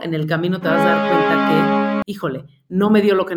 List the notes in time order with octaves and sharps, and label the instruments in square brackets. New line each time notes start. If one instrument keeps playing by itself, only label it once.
[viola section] G#3 C#4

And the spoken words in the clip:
en el camino te vas a dar cuenta que, híjole, no me dio lo que